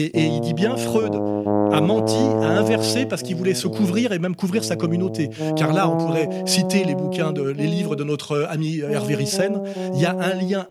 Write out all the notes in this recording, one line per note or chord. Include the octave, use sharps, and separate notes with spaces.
A#2
A#2
G#2
G#2
A2
B2
A2
A2
D#3
E3
F#3
G#3
G#3
G3
F#3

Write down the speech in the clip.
et il dit bien, Freud a menti, a inversé parce qu'il voulait se couvrir et même couvrir sa communauté. Car là, on pourrait citer les bouquins, de, les livres de notre ami Hervé Rissen. Il y a un lien